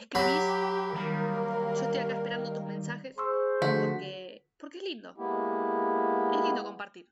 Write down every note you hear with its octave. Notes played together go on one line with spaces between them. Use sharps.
F#3 G4 B5
D#3 G3 A#3 A#4
G#4 C5 C6 C#6 E6
D3 F3 A3 F#4 B6
G#3 A#3 B3 E4 G4